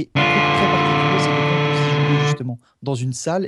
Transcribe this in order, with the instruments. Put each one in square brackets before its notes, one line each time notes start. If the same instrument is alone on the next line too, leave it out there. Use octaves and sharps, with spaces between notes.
[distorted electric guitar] D3 F4